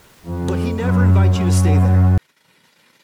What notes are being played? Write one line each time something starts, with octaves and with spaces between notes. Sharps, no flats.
F2
F#2
F#2